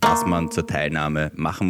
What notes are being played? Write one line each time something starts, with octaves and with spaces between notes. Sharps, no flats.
A3 A#3